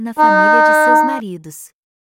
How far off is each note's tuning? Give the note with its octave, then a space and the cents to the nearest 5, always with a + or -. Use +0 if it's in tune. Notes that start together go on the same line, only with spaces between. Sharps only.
D#4 -25